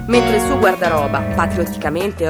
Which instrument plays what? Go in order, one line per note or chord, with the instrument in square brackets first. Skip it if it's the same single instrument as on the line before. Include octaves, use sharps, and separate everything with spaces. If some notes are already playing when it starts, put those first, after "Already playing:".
[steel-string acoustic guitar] F#3 A#3 F#4 [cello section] C#5
[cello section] G#2 G3 [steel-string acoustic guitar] A3